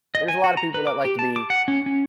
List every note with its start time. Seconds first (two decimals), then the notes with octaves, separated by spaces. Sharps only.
0.15 D#5
0.28 G#5
0.44 F#4
0.57 A#5
0.74 B4
0.87 D6
1.05 G4
1.19 A5
1.36 D6
1.50 F#5
1.68 C#4
1.86 C#4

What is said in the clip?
there's a lot of people that like to be